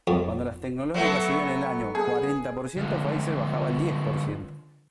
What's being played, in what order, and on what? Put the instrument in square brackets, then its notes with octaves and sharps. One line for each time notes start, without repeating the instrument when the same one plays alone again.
[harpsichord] F2
[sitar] F#3 A3 B3
[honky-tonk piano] G#4
[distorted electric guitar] D3 F3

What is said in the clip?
Cuando las tecnológicas subían el año 40%, Pfizer bajaba el 10%.